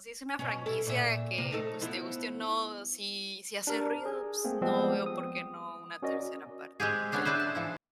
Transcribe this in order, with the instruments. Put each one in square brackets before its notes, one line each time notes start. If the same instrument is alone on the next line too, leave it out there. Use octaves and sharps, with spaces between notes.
[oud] B2 C#4
E4 A4
A#2 E5
C3 A#3
A3 D#4 A4
F3 B3 E4
[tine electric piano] D4 G4 A#4
G#4
A3 A#3 C4 G#4
F3 G3 G#3 B3 C4
D#6
C#4 F#4 A#4 D5 D#5
[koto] G#3 C4 G4 G#4
B3 C#4 D4 G#4
D4 E4 B4 C5
A5
E3 F3 E4